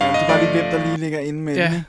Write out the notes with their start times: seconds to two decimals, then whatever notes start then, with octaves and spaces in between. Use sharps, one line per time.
0.01 G2 F5
0.14 D#5
0.28 F3 A3 D5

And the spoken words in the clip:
Jamen, det er bare lige, hvem der lige ligger inde med den, Ja, ikke?